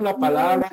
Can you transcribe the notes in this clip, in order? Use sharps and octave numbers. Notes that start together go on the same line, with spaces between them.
C4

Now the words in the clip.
la palabra